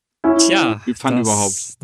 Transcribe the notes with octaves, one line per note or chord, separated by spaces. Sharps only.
C#4 E4